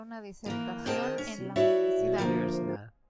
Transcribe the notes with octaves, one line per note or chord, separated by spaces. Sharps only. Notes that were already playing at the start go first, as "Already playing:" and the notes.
E3 A#3
C4 G#4 A#4 D#5 G5 A5
C#4
E4 F#4 C#5 D5 E5
D2 G#2 F3 A#3